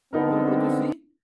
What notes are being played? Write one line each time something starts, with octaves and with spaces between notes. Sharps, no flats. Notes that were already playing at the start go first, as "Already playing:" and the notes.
D3 B3 C4 D#4 A#4